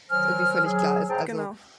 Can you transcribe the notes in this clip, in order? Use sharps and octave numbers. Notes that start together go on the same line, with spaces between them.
D#3 F#3 C5 G#5 F6
F#3 G#4
C5 G5 A5 A#5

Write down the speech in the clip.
es irgendwie völlig klar ist. Also genau.